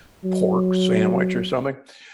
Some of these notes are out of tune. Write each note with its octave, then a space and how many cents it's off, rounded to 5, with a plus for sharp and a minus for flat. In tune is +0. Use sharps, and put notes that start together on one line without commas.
F#3 +0